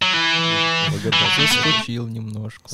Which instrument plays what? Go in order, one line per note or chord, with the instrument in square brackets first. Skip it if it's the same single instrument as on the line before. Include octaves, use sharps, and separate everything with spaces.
[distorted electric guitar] F#3
E3
E3
F#3
A3
B3
A3